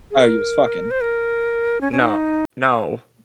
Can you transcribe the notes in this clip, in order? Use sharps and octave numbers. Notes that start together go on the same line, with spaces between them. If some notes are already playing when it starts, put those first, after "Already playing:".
G#4
A#4
C5
A#4
C#4
C#4
D#4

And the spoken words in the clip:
Oh, you was fucking. No, no.